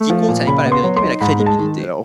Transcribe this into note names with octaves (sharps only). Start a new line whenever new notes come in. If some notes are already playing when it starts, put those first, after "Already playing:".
Already playing: A3
F3
A#2
C#3 B5
B3
C6
F#3
C6
D#4
G#2 B5
G#3
A5
D#3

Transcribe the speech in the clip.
qui compte, ça n'est pas la vérité, mais la crédibilité. Alors,